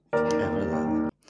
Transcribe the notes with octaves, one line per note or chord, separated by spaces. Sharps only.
D#2 A#4 D5
D#3
D#2
G3
D#2
D#3